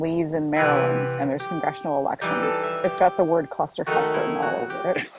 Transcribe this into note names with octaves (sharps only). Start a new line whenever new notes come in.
C3 E3 B3 E4
G4
E3 G3 D#4 G4
A4
E5
G4
D#3 A3 D#4 F#4
E4
F#4
G4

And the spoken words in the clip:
Lee's in Maryland, and there's congressional elections. It's got the word clusterfuck written all over it.